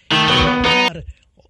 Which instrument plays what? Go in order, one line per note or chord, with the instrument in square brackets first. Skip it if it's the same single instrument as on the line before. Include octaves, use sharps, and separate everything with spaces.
[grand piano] D#3 [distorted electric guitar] A3
[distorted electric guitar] F#3 [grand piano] B3
[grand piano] B3
[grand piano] B3 [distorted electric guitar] D#4